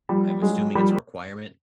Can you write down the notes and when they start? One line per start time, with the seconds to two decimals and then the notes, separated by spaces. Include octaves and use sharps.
0.09 F3 G3
0.42 F#3 G#3
0.75 F3 G3